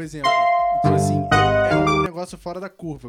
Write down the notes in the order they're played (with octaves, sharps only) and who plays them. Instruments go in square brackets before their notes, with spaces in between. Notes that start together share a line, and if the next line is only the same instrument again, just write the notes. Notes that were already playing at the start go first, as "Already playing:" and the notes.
[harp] E5 F5 A#6 [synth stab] C6
[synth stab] G2 D3
[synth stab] G#1 D#5 F#5 [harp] G4 B4 C5
[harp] D#2 [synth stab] F5
[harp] G4 [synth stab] D6